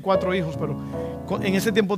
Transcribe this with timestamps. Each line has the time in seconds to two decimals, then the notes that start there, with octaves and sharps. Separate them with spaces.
0.14 E2 C#5
0.53 C#3 E3 G#3
0.93 E2 B4 E5
1.33 C#3 E3 G#3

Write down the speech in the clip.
cuatro hijos, pero en ese tiempo